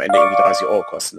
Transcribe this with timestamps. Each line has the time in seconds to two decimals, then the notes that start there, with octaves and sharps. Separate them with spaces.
0.09 F5
0.13 D5
0.17 C#6
0.22 D6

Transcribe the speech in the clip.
Ende irgendwie 30 Euro kosten.